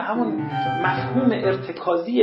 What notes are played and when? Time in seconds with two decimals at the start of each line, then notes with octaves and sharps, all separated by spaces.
0.15 E3
0.26 D#3
0.38 D3
0.50 C#3 G5
0.65 C3
0.81 C#3
0.97 C3
1.07 B2
1.16 C3
1.43 C3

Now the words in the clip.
همون مفهوم ارتکازی